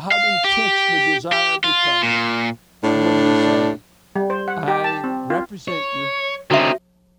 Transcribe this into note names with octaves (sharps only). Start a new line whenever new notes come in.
F5
G4
G4
F4
A#2
A2 D4
G3
C5
F#5
G4
A5
C4
F4
C#5
D3 C4 C#4 D#4 F#4 E5